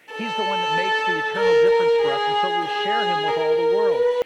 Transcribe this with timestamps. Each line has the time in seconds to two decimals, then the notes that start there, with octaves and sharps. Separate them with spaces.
0.12 A4
1.38 A#4
1.70 A#4
2.02 G#4
2.66 G#4
3.28 A#4
3.92 B4